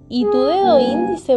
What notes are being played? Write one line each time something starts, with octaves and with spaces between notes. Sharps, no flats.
G#4
F#1 G2 A#3 G#5